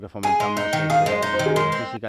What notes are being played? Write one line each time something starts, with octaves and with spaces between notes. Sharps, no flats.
G#4 G#5
G#3
D#4
D#3
G#4 F5
G#3 C5
D#5
D#4
C5
D#3
G#4
G#3 A#4
C4